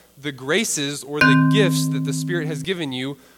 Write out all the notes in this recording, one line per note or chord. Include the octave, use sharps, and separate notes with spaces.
D#3 C4 F#6 G6